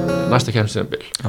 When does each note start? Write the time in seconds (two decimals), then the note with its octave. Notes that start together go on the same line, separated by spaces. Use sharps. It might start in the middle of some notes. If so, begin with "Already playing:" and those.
Already playing: E2 C#3 F3
0.09 C#4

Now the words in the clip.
næsta kemstíðanbíl